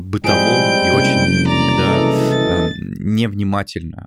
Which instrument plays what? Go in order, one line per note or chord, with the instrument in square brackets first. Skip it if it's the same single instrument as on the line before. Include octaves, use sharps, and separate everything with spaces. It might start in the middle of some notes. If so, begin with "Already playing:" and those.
[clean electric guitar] A2 F3 G#4 [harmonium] G3 G#3 C4 [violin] G6 D7
[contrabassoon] F#1 [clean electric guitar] C2
[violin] D5 A#5
[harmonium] E3 A4 D#5
[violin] A6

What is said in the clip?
бытово и очень да, э, невнимательно